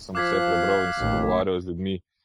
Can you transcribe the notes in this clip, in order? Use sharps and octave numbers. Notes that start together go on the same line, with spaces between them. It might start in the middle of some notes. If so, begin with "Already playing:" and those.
F3 F5 D6 F#6 G#6 B6
A1 D#2